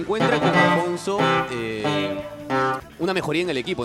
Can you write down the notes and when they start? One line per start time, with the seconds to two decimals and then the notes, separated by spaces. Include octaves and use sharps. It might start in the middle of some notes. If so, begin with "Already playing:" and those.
0.20 C3 E3
0.31 D3
0.42 C3 E3
0.53 D3 F3
1.18 C3 E3
1.84 D3
2.50 C3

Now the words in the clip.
encuentra con Afonso eh, una mejoría en el equipo.